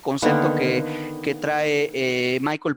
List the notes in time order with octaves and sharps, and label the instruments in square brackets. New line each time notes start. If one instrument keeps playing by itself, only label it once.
[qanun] D3 D#3 A#3 B3